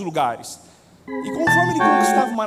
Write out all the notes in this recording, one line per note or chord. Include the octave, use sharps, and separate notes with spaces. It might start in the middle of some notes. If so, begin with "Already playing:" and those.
C4 G#4 B5
B2 E3 A5
G#3 A3 F4 F#4 C#5 G5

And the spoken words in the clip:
lugares. E conforme ele conquistava uma